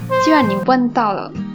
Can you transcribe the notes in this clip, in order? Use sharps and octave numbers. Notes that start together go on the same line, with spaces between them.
C5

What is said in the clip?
既然你问到了，